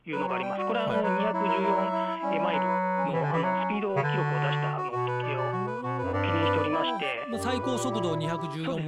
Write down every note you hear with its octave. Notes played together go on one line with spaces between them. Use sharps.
F#3 B4
F#4
G3 G5
F#4
B4
G3 B4
F#3 B4
D5
F#3 E4
A#4
E4
E5
E4
E4
G3 C#4
E4
F#3 B4
B4
B4
C#4
E3 C#4
D3
G4
E3
F#3 E4
C#4
F#4
B4
C#3
D3 B4
F#4
F#4
F#4
F#4
F#4
B2 F#4
B4
D5
D5
F#4
B4
B2 F#4
F#2 B4
G2 D5
D5
B4
D5
E4
G5
D5
D5
F#2 G4
B4
A#2 G4
G4
E4
E4
E4
G4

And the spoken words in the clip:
いうのがあります、これはあの、214マイルの,、あのスピード記録を出したあのえー。を記念しておりまして。まあ最高速度そうです214ね。